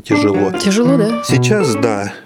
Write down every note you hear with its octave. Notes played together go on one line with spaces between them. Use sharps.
D4
F#3
F4
E3
D5
B2
A4
C#4